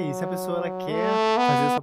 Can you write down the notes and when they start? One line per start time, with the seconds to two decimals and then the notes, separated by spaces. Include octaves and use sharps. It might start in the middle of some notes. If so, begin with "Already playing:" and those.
Already playing: F#3
0.90 A3
1.37 B3